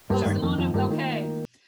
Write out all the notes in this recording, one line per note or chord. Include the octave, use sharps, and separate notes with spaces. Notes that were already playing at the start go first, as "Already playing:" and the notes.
G2 A#3
G2 D#3
F2 D#3
F2 F4
G2 A#3
D#3